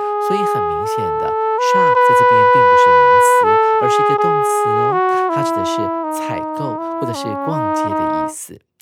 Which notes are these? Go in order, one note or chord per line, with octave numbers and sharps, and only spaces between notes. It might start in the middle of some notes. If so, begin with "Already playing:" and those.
Already playing: G#4
A4
B4
B4
A4
G#4
G#4
F#4
E4
D#4
E4
C#4
D#4
D#4